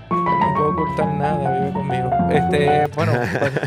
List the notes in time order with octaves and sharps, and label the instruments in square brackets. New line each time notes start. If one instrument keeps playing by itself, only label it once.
[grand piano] F3 C#6
C#3 B5
F#2 A#5
F#2 C#6
F3
B5
C#3
F#2 G#5
F#2
G#5
F3
C#3 F#5
F#2
F#2 A#5
F#3 F#5
C#3
F5
F2
F2 F#5
F#3
C#3 F#5